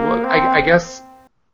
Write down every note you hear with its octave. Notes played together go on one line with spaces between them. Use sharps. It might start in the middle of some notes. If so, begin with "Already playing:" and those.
Already playing: A#3
C4